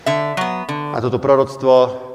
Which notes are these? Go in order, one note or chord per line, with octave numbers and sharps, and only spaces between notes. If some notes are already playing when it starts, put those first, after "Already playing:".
D3 E5
F#3 B3
D3